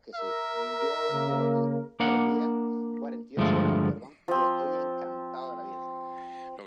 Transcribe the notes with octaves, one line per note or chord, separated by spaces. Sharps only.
A#4 E5
C#3 A#3
A#3 D4 F5 F#5
D2 G2 F3 G#3 A3 F4
F3 C4